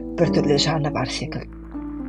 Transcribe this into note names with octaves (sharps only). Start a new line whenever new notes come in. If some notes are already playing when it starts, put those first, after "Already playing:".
Already playing: B3
G2 D#3 G3 C#4
D#3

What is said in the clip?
біртүрлі жаны бар секілді.